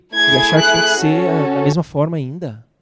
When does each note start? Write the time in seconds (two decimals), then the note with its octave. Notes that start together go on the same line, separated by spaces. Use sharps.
0.14 A3 E4 G#4 G#6
0.58 F#6
1.02 C#4 F#4 A4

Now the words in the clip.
e achar que tem que ser uh, da mesma forma ainda.